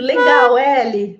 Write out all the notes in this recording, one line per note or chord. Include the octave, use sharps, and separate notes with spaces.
B4